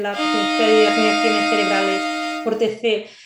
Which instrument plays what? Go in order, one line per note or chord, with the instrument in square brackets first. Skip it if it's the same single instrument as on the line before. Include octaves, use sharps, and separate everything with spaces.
[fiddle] D#4 F5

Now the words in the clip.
la presencia de herniaciones cerebrales por TC